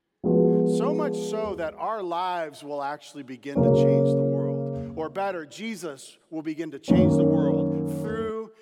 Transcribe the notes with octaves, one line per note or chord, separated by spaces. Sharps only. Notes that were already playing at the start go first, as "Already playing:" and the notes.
F3 G#3 B3 F#4
C#3 F#3 A#3 C#4
F#2 D#3 A#3 C#4